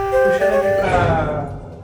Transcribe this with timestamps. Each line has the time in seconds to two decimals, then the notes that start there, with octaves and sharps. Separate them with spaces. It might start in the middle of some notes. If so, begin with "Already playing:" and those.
Already playing: G4
0.12 C5
0.40 G4 D5
0.52 C#5
0.63 D5